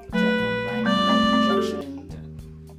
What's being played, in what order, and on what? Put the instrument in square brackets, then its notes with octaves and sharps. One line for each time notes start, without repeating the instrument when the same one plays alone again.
[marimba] F#3 A3 [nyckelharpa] B4
[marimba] A3
[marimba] G3 B3 [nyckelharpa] D5
[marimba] A3 C4
A3 C4
G4
F#4 A4